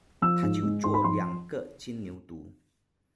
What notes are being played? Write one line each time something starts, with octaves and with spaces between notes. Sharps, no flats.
F3 E6
G#2
G#3
G#2 C6
B5
F3 C6